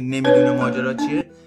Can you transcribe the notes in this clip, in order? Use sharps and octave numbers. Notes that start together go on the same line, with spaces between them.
D4 B4 C#5
A#3
D4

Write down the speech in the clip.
نمی‌دونه ماجرا چیه.